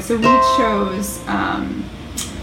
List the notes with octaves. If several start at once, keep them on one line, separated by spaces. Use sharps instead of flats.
C5 E5 A#5